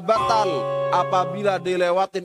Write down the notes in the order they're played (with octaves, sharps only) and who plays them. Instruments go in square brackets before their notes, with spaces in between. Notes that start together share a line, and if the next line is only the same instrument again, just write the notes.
[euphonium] C#3 [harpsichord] F#4 G4 [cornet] C#5 [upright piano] C6 D6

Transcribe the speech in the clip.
batal apabila dilewatin